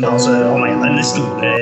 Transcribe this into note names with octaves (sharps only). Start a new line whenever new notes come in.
B2 B4
B3
F#3
D#4
B2
B3
F#3
D#4
C#5